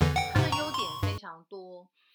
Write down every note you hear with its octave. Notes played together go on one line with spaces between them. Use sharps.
E2 D3 E3
F#5 G5
G#2 C3
A#5 C#6
C6 C#6
G2